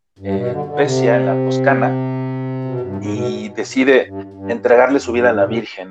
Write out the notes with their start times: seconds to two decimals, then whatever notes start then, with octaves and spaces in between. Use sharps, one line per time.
0.19 G2
0.34 B2
0.50 D3
0.65 D3
0.80 C3
2.65 B2
2.80 G2
2.96 G#2
3.11 B2
4.03 G2
4.34 G2
4.98 F2
5.11 G2
5.26 G#2
5.42 B2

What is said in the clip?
en Pesia, en la Toscana, y decide entregarle su vida a la Virgen,